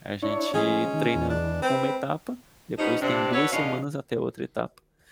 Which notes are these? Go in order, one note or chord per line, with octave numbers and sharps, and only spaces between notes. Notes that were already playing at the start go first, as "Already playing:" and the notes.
D4 E4 C#5
F3 G#3 C#4 G#4
D#3
E2
D4
C4 B4
F3 G3 B3 C#4 D#4
G2 C3 D4
D4 F#4 A4 B4 C#5
E2 B2 G#3 C#4 D4 F5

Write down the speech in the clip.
A gente treina uma etapa, depois tem duas semanas até outra etapa.